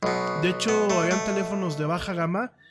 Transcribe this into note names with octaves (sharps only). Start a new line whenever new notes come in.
B1 B2
B3
A3
A3